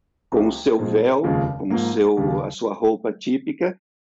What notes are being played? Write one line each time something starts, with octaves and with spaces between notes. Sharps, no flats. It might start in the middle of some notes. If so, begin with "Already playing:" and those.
C2 C3 F3
A#2 F3 G#3 C4
F1 D#2 C#3 F3 G#3
G#2 F3 A#3
D#2 C#3 G3